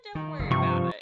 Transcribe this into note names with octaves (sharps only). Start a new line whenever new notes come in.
D#3
F#1 E2
G2 C3 F3 G3 C#6